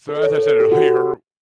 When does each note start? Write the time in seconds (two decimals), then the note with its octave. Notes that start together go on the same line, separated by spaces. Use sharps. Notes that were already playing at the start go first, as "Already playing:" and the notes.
0.09 A4
0.23 C#5
0.38 A4
0.49 A4
0.60 G4
0.72 F#4
0.82 F#4